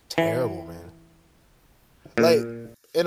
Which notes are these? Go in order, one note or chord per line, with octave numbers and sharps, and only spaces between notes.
E3
A#2